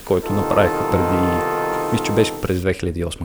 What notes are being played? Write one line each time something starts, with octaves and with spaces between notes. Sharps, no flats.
C2 B2 D#3 D#4 F4 A4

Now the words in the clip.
който направиха преди... Мисля, че беше през 2008